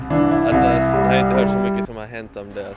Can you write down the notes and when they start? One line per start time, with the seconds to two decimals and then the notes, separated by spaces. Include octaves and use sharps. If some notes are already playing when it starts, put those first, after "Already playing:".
Already playing: C2
0.10 E3 D4
0.31 E4
0.51 C2 E4
0.93 G3
1.35 G3